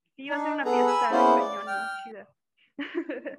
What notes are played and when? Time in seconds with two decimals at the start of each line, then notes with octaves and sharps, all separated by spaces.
0.30 D4 D#4
0.65 B3 G#4 A4 B4 A#5
0.87 G#5 B5 E6
1.11 A#3 B3 C#4 E4 G#4 C5
1.39 D5
1.67 G5 F6